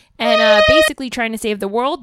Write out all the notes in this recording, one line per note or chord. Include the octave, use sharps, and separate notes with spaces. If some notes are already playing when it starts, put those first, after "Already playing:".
D#5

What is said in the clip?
and uh, basically trying to save the world.